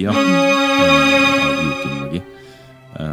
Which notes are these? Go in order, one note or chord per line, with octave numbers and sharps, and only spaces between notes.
C#4 C#5 D#6